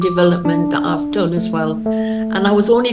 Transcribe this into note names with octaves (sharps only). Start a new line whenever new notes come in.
D6
D4
A3
A3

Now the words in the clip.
development that I've done as well. And I was only